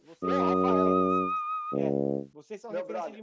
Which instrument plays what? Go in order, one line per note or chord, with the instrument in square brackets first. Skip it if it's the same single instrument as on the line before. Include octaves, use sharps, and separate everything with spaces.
[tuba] F#2 [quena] D#6
[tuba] C#2